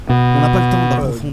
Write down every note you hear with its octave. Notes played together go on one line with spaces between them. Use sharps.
B2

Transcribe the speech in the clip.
On n'a pas le temps Euh, d'approfondir.